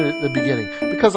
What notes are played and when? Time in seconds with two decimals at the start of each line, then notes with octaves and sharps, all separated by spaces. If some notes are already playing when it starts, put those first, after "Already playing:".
Already playing: E4 D7 F#7
0.36 D4 A6
0.82 D4 D7